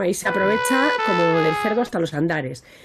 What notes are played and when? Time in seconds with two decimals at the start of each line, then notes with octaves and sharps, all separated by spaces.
0.26 B4
0.98 A4
1.34 G#4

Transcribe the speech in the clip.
Ahí se aprovecha como del cerdo hasta los andares,